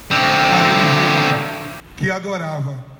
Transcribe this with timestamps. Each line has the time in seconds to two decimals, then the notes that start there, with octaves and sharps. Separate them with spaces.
0.11 D3 C4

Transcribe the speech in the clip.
a religião que adorava